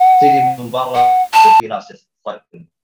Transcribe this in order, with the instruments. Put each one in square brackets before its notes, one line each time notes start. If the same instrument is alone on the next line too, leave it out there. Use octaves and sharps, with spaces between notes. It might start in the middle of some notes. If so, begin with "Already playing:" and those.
Already playing: [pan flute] F#5
F#5
A5